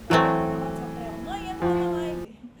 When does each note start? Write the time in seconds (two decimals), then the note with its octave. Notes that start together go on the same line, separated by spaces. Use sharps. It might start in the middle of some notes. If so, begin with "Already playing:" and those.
0.10 E3 F#3 A3 C4
1.62 F3